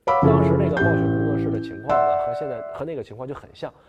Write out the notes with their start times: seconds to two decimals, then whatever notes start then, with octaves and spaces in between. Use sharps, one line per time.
0.07 C#5 F5 F#5 B5 D6 E6
0.22 F#1 C#3 F3 C#4 E4 A4
0.77 A1 G4 G6
1.89 D5 E5 F#5 C6 E6